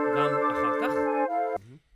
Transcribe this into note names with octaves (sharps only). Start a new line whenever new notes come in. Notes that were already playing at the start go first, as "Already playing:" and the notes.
Already playing: D4 A4 C5
F6
E6
D6
A5
G#5
E4 A4 C5 F5